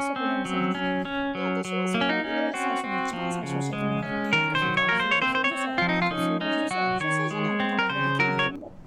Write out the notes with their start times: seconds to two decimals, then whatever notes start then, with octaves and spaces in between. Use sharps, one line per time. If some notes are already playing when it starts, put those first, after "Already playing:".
Already playing: C#4
0.16 C4
0.45 F#3
0.75 C#4
1.05 C#4
1.35 F#3
1.65 F#3
1.94 A#3
2.01 C#4
2.09 D#4
2.24 C#4
2.54 C4 F#4
2.84 C4
3.13 F3
3.43 C#3
3.73 G#3
4.03 C#4
4.33 D#3 A#4
4.55 C5
4.62 F#3
4.77 C#5
4.89 A#3 A#4
5.00 C5
5.11 C#5
5.22 C4 C5
5.35 C5
5.44 C#5
5.51 C4
5.78 F3 F4
5.89 D#4
6.02 F4
6.11 C#4 D#4
6.41 C#4 D#4
6.71 F#3 F#4
7.00 D#3 C#5
7.31 G#3
7.60 C4
7.79 A#4
7.90 C#3 C5
8.19 F#3 A#4
8.39 C#5